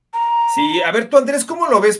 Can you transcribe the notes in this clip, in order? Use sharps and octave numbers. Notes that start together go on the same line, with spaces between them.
A#5